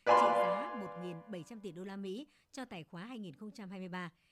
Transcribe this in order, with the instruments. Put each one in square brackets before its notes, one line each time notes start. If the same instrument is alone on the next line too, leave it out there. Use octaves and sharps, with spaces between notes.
[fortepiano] B4 D5 F5 G#5 B5 C6